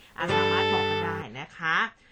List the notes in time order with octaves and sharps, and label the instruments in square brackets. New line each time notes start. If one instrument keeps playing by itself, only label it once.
[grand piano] F3
[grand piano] G2 G3 [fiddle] A4